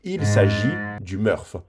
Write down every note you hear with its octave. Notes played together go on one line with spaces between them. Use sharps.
G#2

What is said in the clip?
Il s'agit du Murph.